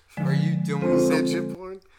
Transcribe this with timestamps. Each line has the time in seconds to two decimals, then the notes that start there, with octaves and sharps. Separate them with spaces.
0.17 D3 F3 G#3
0.81 G#3 C4 F4 A4 C5